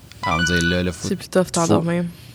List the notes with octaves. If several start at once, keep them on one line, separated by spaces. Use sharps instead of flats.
B5
D6
F#6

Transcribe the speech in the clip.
alors, on va dire, là, là, faut, C'est plus tough t'endormir.